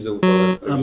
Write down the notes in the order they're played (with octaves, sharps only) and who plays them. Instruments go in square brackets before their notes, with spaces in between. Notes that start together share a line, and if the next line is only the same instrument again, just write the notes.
[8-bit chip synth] F#3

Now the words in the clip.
zoufalec, takže